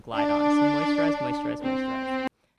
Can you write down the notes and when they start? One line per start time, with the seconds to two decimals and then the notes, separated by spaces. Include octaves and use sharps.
0.14 D4
1.63 C4